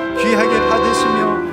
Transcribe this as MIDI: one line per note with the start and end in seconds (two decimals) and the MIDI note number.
0.16 1.06 71
0.16 1.40 72
0.39 1.42 66
1.18 1.47 65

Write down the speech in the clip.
귀하게 받으시며